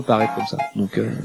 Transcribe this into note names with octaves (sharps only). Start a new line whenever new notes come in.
G#2 F3 G#3 C#4 F5 G#5
G5 A#5
F5 G#5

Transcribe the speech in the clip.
paraître comme ça. Donc euh,